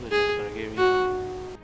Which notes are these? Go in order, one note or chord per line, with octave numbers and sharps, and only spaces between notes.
G#4
F#4